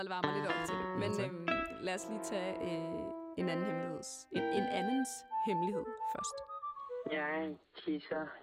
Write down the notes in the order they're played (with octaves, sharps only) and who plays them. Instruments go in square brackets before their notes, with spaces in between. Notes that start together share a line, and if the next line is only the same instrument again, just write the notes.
[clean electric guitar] D3
E3 F4
F#3
E4 E5
[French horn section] F#2 F3 [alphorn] E4
[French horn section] C4 [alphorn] D#4
[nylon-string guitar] E4 A#4 [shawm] G5
[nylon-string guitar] B3
[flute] A5
A5
B4
A4
A5
D6
C#5
D#6
D6
C#6
B4
E5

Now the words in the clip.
og varmer lidt op til det. Ja, Men tak. øhm, lad os lige tage øh, en anden hemmeligheds, en, en andens hemmelighed først. Jeg tisser